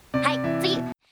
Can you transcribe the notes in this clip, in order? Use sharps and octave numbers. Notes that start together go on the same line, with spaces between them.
C3 D5
E3 E5
B2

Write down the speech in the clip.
はい、次